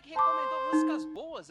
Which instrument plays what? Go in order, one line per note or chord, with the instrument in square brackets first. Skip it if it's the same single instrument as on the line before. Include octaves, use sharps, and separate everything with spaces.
[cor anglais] C5 [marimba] A5 D6
[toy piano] D#4